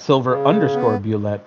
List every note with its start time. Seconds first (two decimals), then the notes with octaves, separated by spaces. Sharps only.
0.26 C#3
0.73 B3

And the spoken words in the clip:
Silver underscore Bulette